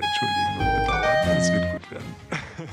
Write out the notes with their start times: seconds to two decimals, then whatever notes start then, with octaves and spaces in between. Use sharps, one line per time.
0.03 G#5
0.60 G#1 D#3 G5
0.88 F#5 D6
1.03 D#5 G5
1.24 F2 F3 D#5